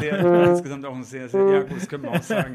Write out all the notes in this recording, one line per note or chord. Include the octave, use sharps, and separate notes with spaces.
F3
G3